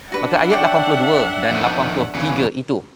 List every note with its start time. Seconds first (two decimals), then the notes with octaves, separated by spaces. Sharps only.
0.12 D4 F#4 B4 E5 F#5
0.50 C#5 D5 G5
1.51 F2 D#3
2.15 E2 C#3 B4